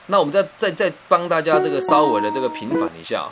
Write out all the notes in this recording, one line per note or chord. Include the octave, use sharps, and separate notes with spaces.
F#4
D#4 A#5
E4 B4